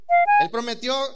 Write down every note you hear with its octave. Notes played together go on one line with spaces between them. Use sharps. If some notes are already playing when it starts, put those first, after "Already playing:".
F5
G#5